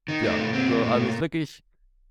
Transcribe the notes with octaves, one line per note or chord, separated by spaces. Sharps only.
D#3
A3
A#2
C4
A#2
A3
A#2